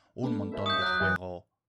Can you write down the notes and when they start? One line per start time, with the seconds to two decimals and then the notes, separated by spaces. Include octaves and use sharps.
0.23 A3 B3 D4
0.52 D#2 E5
0.66 C#6 D#6 G6
0.82 F#3 D6 F#6
1.00 F#2 E3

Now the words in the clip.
un montón de juego